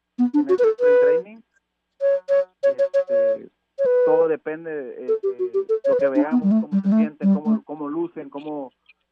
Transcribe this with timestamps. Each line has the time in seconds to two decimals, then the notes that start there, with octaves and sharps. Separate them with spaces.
0.19 B3
0.34 D4
0.49 F#4
0.59 B4
0.64 A4
0.80 B4
2.02 C#5
2.29 C#5
2.63 C#5
2.79 C#5
2.94 C#5
3.09 C#5
3.79 C#5
3.86 B4
5.08 A4
5.23 G4
5.39 F#4
5.54 G4
5.69 A4
5.85 C#5
5.93 B4
6.00 C#5
6.15 D4
6.31 B3
6.43 G3
6.51 A3
6.72 G3
6.84 G3
6.92 A3
7.23 G3
7.46 A3